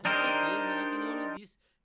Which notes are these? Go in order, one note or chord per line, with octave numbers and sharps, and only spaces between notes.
D4 D#4 G4 A#4 C5